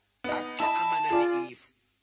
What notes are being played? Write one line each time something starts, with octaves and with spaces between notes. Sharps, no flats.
B3 D#4
E4 D#5 A5 B5
F4 G#4 D5